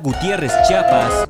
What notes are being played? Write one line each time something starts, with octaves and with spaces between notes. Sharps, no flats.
A#4 F#5
F4 E5 F5
E4
G#3 C4
G#4 B4 D#5 F#5